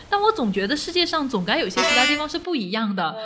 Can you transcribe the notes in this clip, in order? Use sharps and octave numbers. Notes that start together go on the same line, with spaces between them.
F#3
E4
D4